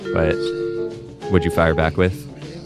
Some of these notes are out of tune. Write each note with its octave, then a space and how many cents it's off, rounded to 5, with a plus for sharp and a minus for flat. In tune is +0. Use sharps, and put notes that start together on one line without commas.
F4 +0 A4 +45
G#4 +0 G#5 -40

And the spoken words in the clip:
But would you fire back with?